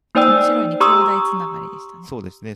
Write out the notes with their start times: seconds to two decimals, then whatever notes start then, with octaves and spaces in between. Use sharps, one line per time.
0.15 A#3 D#4 C5 D5 G5 E6
0.80 G4 A#5 C6 C#6 D#6 E6